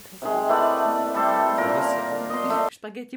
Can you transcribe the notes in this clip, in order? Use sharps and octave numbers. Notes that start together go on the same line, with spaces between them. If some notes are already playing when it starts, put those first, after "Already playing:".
C3 D#3 G#3
E3 A3 D5 F#5
G3 A4 C5
A#2 A#4 C5 C6
D#5 C6
A3 A5